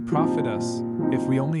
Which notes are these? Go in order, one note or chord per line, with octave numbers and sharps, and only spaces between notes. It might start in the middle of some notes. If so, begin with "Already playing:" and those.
Already playing: A#2
F3 C4 D#4
A#2
F3 C4 D#4